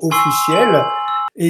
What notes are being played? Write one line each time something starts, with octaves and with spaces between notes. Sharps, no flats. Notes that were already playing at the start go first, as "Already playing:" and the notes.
G#5 C6 C#6 E6 C7
G#5 F#7
E6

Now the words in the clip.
officielle et